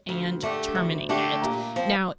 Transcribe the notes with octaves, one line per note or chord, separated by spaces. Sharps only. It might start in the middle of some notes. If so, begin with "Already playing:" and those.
D2
D3 A3 D4 G4
D2
D3 A3 D4 G4
A#2
F3 C4